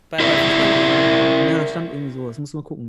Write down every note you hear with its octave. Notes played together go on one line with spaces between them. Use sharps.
E4 F4 A#4 C5 D5 E5